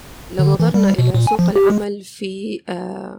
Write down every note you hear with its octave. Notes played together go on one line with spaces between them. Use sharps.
D3
E3
G3
B2
A#2
G#5
F3
G4
G#3